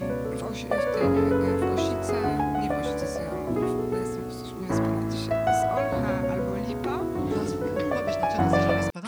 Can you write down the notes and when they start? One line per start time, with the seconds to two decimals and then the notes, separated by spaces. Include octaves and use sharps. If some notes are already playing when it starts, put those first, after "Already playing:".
Already playing: C#2 B2 C#5 D5
0.10 B4
0.25 A4
0.71 D5
0.78 C#5
0.87 B4
0.94 A4
1.01 F#1 F#2 C#3 G#4
1.16 A4
1.31 B4
1.47 A4
1.62 F#4
1.78 E4
2.09 G#4
2.24 D2 D3 F#5
2.40 G#5
2.55 F#5
2.70 D5
2.85 B4
3.01 C#5
3.16 D5
3.32 F#4
3.47 B1 B2 E4
3.56 G#4
3.62 F#4
3.78 A4
3.92 A4
4.69 A1 A2 E3
5.31 E5
5.47 F#5
5.62 E5
5.77 C#5
5.92 C#2 B2 C#5
6.08 C#5
6.23 C#5
6.39 B4
6.69 G#4
6.84 F#4
7.00 E4
7.15 G#1 F#2 D3 F#4
7.31 A4
7.46 A4
7.61 B4
7.76 C#5
7.91 D5
8.07 E5
8.23 G#5
8.38 F#1 F#2 E3 F#5
8.53 D5
8.69 D5